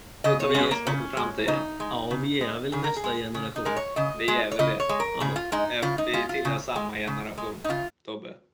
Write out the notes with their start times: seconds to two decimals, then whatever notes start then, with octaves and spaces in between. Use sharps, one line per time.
0.24 C#3 D#5
0.40 C#5
0.55 G#3 C#4
0.71 A#3
0.87 C#3 C#4
1.17 G#3
1.48 C#3 D#4
1.80 G#3
2.11 C#3
2.41 G#3
2.72 C#3 G#4
2.84 A#4
2.96 G#4
3.04 G#3
3.34 C#3
3.56 D#4
3.65 G#3 A#4
3.76 C#5
3.96 C#3 D#5
4.28 G#3
4.51 C#5
4.59 C#3 D#5
4.80 C#5
4.89 G#3
5.00 A#4
5.20 C#3 G#4
5.36 F4
5.52 G#3 D#4
5.82 C#3 F4
5.98 D#4
6.14 G#3 F4
6.29 F4
6.45 C#3
6.76 G#3
7.07 C#3
7.38 G#3
7.64 D#4
7.69 C#3 F4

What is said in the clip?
Nu tar vi, vi ansvar för framtiden. Ja, vi är väl nästa generation. Vi är väl det. Ja. Vi tillhör samma generation, Tobbe.